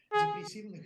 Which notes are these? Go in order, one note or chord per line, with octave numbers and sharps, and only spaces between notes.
G#4